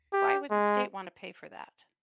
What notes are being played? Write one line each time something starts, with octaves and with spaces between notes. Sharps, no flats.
G4
G#3